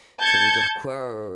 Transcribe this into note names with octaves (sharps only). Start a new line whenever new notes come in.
A5 G6 G#6 C#7